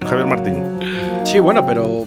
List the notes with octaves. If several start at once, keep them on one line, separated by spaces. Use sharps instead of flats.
F#3 D#4
A#3
C#3
F3
F3
F3
A#3
D#4
C4
C#3
C#3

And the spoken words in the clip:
Javier Martín. Sí, bueno, pero